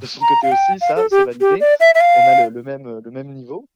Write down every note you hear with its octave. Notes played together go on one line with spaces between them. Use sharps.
A#5
F5
G5
F5
A4
G4
G4
D5
E5
E5
F5